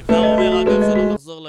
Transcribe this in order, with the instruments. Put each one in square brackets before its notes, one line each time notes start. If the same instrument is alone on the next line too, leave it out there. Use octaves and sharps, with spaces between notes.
[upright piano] A3 [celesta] B4
[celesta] D#5
F#4
F#4
[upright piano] G#3 [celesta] B4
[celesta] D#5
F#4